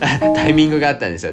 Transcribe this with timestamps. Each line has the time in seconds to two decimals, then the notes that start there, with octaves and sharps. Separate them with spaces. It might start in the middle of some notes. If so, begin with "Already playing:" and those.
0.21 D#4 D#5 G#5
0.43 D#4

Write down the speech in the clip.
タイミングがあったんですよ。